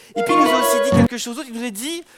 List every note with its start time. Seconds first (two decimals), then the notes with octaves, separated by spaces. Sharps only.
0.15 A#4 F5
0.29 D#4 F4 C#6
0.46 A#4 B4 E5
0.60 C#5
0.92 F#2 A2 C#3 A#3